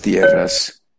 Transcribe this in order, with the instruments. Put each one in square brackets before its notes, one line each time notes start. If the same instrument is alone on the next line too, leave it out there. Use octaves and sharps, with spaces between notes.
[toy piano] C#5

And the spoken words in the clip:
tierras.